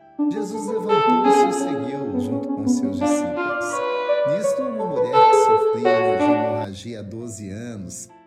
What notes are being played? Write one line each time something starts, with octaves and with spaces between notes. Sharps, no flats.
D4
G#4
A4
B4
A4
G#4 A4
B3
C#4 G#4
F4
C#4
C#4
C#4
B3
C#4
C#4
B3
C#4
D4 F4
F4
D5
B4 C#5
D5
C#5
C#5
A4
B4
A4 B4
G#4
A4
A4
F#4 C#5
D4